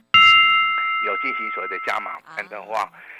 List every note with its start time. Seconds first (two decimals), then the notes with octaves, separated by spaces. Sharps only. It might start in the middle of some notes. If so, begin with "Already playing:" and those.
0.14 E6 C7 F7